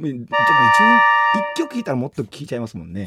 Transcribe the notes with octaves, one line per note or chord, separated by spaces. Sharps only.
D5 A#5